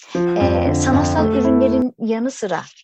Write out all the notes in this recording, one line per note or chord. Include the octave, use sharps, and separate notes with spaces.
F3
F2
D3
F2
A3
E4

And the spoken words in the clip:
e, sanatsal ürünlerin yanı sıra